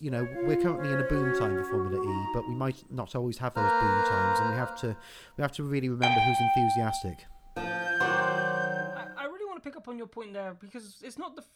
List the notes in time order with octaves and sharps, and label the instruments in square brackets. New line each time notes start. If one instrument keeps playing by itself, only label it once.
[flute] C#5
[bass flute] F4 [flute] F5
[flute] C#4 [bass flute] C5
[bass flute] F#4
[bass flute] D#4 [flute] A#5
[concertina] A#3 B4 C5 A#5 F6
[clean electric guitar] G5
[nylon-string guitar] F3 [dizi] G6
[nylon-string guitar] D#3 F#3 F#4 [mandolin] C5 D5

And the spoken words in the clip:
you know we're currently in a boom time for Formula E, but we might not always have those boom times, and we have to we have to really remember who's enthusiastic. I, I really want to pick up on your point there because it's not the,